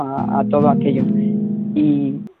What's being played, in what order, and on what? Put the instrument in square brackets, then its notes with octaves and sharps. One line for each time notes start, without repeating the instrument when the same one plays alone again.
[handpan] A#2 F3 G#3 B3
C3 D#3 G3 A#3
F3 G#3 C4 E4